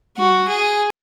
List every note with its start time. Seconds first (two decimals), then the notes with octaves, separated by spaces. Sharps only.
0.17 F#4
0.48 G#4